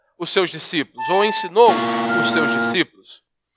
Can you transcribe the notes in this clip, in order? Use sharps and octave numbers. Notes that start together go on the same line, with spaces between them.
A5
A#3 E4 F4 C#6
F6
F6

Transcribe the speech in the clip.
os seus discípulos, ou ensinou os seus discípulos.